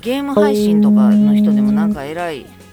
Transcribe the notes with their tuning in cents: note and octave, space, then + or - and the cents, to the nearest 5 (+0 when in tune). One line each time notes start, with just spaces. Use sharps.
G#3 +10